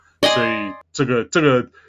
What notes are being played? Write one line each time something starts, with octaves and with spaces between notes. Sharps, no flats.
D5 D#5 G#5 C6